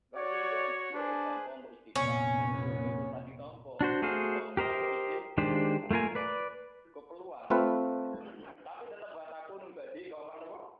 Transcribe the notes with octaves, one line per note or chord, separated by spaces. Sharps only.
F#4 C#5 D5
D4 G#4 B4 C5
F1 A#2 B3 C#4
D4 F#4 C5
A3 F#4 G#4 C5 F5
G4 A#4 C5 D#5
D#3 G#3 D4 G4 C5
A3 A#3 F4 A#4 G#5
B4 D5
A3 C4 F4 B4